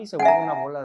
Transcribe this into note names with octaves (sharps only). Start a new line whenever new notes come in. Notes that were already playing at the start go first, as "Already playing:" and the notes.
E5 F#5 G#5 A#5